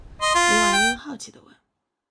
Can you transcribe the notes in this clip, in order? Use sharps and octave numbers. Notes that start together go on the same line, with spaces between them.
D#5 C6
F4
G5